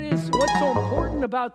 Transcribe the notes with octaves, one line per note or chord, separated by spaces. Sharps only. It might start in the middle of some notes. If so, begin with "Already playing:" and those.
Already playing: C#2
E3
A#1 B5
A#5
G#5
F#3 A#5
G#2
A#1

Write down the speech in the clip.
is, what's so important about